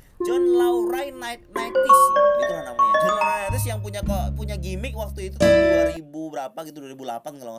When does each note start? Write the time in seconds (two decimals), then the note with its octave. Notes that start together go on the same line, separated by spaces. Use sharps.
0.20 F4
1.56 F#4
1.75 C5
1.89 C#6
2.16 D5
2.42 E5
2.79 C#6
2.94 D#5
3.09 D#6
3.21 A#5
3.49 G#2
4.03 C#2 G#3
5.40 E4 D5